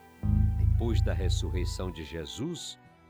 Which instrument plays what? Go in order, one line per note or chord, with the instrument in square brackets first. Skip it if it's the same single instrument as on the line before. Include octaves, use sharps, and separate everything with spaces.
[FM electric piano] G1 D#2 G#2